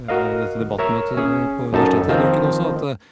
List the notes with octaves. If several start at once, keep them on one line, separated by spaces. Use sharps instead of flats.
F#4 A#4 D#5 F5
A#4 C#5 E5 A#5
C#4 G#4
F#2 D#4 A4 A5
D#3 F3 C4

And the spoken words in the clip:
dette debattmøtet på universitetet denne uken også, at